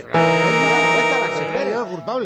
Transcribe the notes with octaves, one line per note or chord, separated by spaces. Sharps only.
E3 D#4 A#4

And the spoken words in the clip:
yo, Cuéntala, que yo, cuéntala, que espere. culpable.